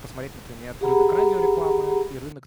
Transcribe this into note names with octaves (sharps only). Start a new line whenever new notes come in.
G4 G#4 F#5 A#5 B5